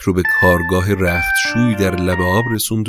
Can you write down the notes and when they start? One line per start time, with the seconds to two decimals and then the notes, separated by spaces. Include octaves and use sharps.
0.25 A5
1.07 G5
1.45 D4
1.73 F4
2.12 A#5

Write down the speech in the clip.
رو به کارگاه رختشویی در لب آب رسوند